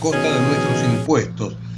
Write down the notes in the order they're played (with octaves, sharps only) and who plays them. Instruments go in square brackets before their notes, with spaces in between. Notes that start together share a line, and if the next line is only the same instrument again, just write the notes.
[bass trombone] B2 [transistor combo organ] D#3 [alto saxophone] C#4 [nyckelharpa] G#4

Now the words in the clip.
costa de nuestros impuestos.